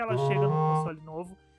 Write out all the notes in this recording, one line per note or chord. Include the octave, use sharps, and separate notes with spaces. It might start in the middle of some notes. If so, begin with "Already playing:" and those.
B2
C#3
C#3
D#3